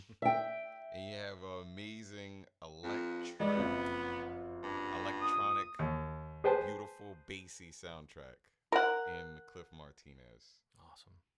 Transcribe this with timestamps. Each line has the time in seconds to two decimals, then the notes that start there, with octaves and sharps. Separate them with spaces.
0.22 E5 G5
2.84 F2
3.40 G#3 B3 D5 D#5
3.56 F#1 F2
4.63 G2
5.21 D#6
5.79 D#2
6.44 G#4 B4 C5 G5 A5
8.72 A#4 F#5